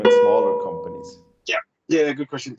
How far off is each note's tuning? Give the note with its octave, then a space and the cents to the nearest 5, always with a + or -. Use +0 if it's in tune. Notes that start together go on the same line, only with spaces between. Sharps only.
B4 -35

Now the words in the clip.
and smaller companies? Yeah, good question.